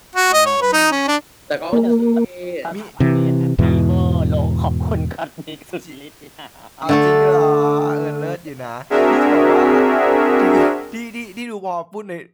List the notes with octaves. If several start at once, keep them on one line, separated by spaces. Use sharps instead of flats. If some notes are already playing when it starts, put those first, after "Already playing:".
F#4
D#5
C#5
B4
D#4
C#4
D4
A#3
C3 E3
E2 G#2 B2 E3
D3 A3 A4
C4 D4 F#4 G#4 A#4 E5